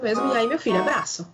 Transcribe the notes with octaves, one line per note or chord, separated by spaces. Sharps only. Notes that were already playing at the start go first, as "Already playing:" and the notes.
G#3 C#4 F#4 D#6
A3 D#4 F#4 C#6